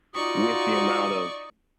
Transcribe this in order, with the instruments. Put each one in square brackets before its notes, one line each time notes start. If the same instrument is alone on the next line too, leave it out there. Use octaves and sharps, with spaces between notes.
[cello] D#4 [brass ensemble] F4 F#4 [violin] D5 C#6 [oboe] D#6